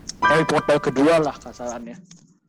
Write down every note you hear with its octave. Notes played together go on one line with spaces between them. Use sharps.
B5 D6 G6